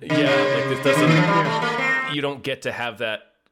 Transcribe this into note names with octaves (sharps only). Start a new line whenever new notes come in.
D3
C3
C3
D3
D#3
F3
G3
A3
A#3
C4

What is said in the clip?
yeah, like this doesn't. Yeah. You don't get to have that